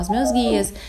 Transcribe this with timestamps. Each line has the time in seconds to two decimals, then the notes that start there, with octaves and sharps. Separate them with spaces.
0.08 G#5
0.14 F#5
0.24 D#5
0.33 F#5
0.44 D5
0.50 D4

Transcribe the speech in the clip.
os meus guias,